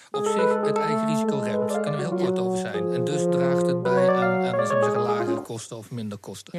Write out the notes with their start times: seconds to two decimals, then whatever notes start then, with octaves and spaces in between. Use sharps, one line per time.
0.14 G#3 G#4
0.26 A4
0.39 B4
0.51 A4
0.63 G#4
0.76 A4
0.88 A3
1.26 G#3
1.53 B4
1.62 A4
1.70 D5
1.74 F5
1.87 D5
1.99 F#3 F#4
2.12 F4
2.24 F#4
2.74 F3 G#4
3.10 F3
3.84 F#3 B4
3.97 C#5
4.09 D5
4.22 F5
4.53 C#5
4.58 G#3 D5
4.70 C#5
4.83 G#4
4.96 G#4
5.08 G#4
5.20 F4
5.27 C#4